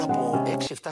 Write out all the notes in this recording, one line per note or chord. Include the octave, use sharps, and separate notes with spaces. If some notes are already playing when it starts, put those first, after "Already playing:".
Already playing: D#3 C#4
G#3 B3
C3 C#4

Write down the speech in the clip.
από 6-7